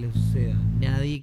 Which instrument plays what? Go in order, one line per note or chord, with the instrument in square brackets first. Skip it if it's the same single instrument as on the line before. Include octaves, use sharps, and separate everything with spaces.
[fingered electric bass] A1